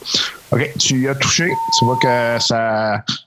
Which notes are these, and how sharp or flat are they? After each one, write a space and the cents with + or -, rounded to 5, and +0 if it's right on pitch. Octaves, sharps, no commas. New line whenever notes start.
A#5 -45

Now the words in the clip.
OK, tu y as touché. Tu vois que ça,